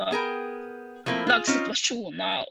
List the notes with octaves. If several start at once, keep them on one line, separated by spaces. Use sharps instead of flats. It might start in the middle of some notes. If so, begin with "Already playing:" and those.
B3 G#4 A#4 G5
F3 A3 A#3 C4 E4
F4 G#4
C4 C#4 D#4 F4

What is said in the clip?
å lage situasjoner